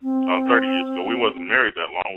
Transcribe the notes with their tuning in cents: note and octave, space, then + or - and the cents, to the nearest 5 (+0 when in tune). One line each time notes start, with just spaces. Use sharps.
C4 +10